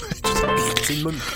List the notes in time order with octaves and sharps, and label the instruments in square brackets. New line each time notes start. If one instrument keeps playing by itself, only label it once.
[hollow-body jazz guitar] C2 A4 C5
A4 C5
C2 D5
A4 C5
A#2